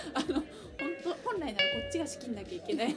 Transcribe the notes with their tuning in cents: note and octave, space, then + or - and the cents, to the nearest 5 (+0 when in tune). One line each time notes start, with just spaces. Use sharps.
C#5 -30
C#5 +35